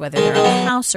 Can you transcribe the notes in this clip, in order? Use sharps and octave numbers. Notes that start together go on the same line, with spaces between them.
D#3 G#3
D#3 G#3
F#3 B3